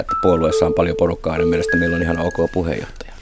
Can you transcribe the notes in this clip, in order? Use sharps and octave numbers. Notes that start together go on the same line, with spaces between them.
E6
A4
A4
G#6